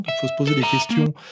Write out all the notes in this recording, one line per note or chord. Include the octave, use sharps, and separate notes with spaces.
E5
A4
E5 A#5
A#3